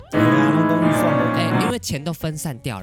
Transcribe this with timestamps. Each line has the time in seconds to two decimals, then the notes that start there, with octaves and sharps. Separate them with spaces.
0.13 A2 D#3 E3 G#3 B3 D#4
0.82 A#2 F3 A#3 D#4
0.94 D4
1.07 C#4
1.19 D4
1.50 D3 F3 F#3 A#3 F#4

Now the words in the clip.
哎呀，人讲预算不够，因为钱都分散掉了。